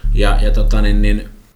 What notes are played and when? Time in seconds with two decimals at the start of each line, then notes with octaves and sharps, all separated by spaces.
0.04 D1